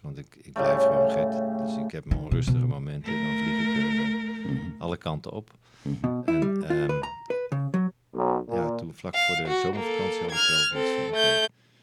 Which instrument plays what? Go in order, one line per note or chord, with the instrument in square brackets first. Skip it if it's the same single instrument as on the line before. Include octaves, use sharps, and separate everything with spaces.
[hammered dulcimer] A2 C#3 G3 A3
[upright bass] D#3
B2
B2
[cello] A3 A#4
[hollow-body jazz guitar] B2
E4
G3
F4
B4
A#5
B4
C#3
F#3
[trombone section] B1
A#2
[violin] F5
F#4
A#3 A4
F6 G#6
C4 A4
A3 G6